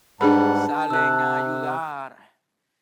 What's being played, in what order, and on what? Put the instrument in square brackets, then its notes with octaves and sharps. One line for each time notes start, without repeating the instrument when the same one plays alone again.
[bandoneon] G#2 G3 F#5 [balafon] D4 G#4 B5 [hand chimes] B4 [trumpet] A5
[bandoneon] C3 [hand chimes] E6 F#6